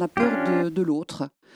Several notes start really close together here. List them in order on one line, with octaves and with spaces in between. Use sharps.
G4 F4 C#4 D4